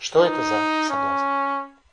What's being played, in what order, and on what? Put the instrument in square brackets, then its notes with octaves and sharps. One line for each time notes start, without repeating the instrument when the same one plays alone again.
[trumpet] D#4
C#4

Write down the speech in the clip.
Что это за соблазн?